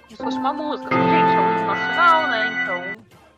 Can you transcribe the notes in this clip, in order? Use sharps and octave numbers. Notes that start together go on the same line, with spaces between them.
C4 A5
A2 C3 F3 A4 A5 D#6 C7
F#5 F6 F#6 B6